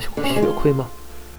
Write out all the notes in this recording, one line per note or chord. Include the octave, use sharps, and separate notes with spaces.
D3
C#4
C3
G#3
F4